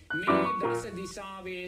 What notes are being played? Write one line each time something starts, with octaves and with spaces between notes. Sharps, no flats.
F#6
F#2 E3 G3 D6
C#6
A#2 A#3